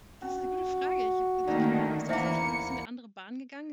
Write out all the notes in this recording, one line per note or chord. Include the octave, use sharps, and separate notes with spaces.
C#4 F#4
D3 D#3 A3 A#3 C#4 D5
E2 A#3 C5 E5 F#5 C#7